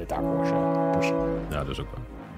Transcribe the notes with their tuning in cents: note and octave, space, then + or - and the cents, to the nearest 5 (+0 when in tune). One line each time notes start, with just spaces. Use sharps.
E3 +0 C#4 +0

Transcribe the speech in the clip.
de dark horse eh, pushen. Ja, dat is ook waar.